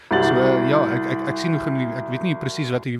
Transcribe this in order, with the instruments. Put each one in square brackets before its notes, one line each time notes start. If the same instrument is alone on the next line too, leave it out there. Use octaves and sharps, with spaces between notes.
[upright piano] C2 F#4 A6 F#7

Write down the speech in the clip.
So uh, ja, ek ek ek sien hoe gaan ek weet nie presies wat die